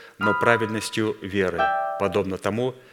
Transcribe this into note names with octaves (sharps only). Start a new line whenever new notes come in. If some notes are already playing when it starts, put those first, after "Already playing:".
B5 D#6 F6
D5 E5 G5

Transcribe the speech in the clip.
но праведностью веры, подобно тому,